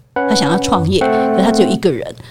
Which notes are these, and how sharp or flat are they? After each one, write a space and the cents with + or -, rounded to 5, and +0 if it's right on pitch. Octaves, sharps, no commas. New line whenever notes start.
C#4 +0 B4 +0 F#5 +0
A3 +0 C4 +0 F#5 +0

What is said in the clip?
他想要创业，可是他只有一个人，